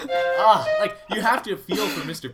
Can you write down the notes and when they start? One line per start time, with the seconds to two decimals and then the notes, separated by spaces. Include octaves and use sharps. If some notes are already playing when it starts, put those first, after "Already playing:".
0.09 C5 F5
0.38 E5
0.66 D#5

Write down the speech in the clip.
ah, like you have to feel for Mr.